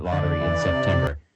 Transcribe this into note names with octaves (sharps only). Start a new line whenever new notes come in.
D3 D5
E3
C#3
C3